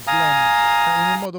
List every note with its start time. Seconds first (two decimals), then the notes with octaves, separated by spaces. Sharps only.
0.07 F5 G#5 A#5 D#6